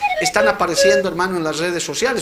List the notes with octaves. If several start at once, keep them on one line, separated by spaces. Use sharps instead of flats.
G#5
F#5
D#5
F#5
C#5
C#5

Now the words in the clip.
están apareciendo, hermano, en las redes sociales.